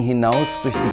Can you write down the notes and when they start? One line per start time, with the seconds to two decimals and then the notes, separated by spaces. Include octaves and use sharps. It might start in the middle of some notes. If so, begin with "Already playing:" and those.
0.32 D#4 D5
0.74 D2 B2 F3 F4 G4 F5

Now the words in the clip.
hinaus durch die